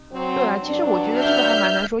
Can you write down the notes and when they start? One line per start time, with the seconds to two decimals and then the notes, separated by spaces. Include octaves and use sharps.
0.12 F#3 C4
0.64 G2 F#3 D4
1.17 E5 F6 G6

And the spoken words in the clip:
对啊，其实我觉得这个还蛮难说。